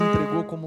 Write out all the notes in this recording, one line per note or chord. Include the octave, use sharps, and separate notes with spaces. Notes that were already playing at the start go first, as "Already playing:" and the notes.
Already playing: G#3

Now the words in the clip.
entregou como